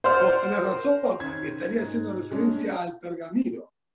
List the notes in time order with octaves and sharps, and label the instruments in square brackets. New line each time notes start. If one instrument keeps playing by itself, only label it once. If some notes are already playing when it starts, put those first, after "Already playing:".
[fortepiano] C5 [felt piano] D5 F#5 F6
[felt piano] A#4
D#3 C#4 G#6
G#2
G#3 C#4 D4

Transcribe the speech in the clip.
Vos tenés razón, estaría haciendo referencia al pergamino.